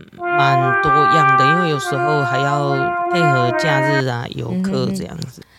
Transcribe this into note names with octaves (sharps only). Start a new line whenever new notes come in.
F4
G4
F4
F4
F4
D#4